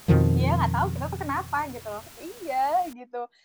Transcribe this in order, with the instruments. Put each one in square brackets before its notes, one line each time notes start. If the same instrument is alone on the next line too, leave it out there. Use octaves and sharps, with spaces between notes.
[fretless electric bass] F2 B2 D#3 F3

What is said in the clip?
dia nggak tahu kita tuh kenapa gitu loh. Iya gitu.